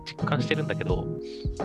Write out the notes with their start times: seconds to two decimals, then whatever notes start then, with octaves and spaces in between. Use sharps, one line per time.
0.22 A#2 D#3 E3 G#3